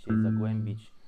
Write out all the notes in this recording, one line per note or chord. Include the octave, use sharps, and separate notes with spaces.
A2